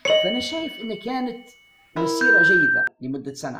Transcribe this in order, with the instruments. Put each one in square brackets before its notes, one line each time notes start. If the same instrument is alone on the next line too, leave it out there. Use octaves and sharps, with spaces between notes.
[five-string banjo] C#5 D#5 [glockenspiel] C#7 F#7
[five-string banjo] E4 A#4
[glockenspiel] G6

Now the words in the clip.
فأنا شايف انه كانت مسيرة جيدة لمدة سنة.